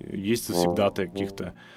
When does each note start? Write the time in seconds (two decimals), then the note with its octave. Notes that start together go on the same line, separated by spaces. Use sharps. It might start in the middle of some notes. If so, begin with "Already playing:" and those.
0.52 F2
1.15 G2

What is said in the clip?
Есть всегда каких-то